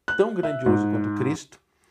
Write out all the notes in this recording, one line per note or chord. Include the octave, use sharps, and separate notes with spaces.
F#6
E5
G#2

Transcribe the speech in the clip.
tão grandioso quanto Cristo